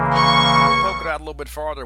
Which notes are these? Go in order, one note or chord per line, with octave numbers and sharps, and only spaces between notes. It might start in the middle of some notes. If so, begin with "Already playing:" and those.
Already playing: C#3 E3 A#3
C#6